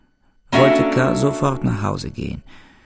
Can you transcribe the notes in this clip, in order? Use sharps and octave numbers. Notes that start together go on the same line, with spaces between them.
A#3 C#4 D4 F#4 A4 E5